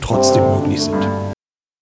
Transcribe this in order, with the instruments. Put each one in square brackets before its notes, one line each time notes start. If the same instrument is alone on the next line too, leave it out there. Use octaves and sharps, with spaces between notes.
[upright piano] G2 [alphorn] C3
[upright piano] D3
D3
D4
A3
G2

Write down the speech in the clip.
trotzdem möglich sind.